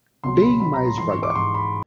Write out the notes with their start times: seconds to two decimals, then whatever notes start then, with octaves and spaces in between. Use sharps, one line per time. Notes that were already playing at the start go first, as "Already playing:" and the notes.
0.23 C#2 B2 F#3 C6
0.42 B5
0.60 C#2 B2 F#3 B5
0.74 A#5
0.86 C6
0.98 G#2 E3 C6
1.10 C#6
1.23 D6
1.30 C#6
1.35 G#2 E3 C6
1.54 B5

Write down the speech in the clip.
bem mais devagar.